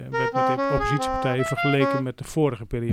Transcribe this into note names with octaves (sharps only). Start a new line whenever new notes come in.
A#4
C4
C#4
G#4
C4
E5
F5
C#4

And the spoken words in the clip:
met, met de oppositiepartijen vergeleken met de vorige periode.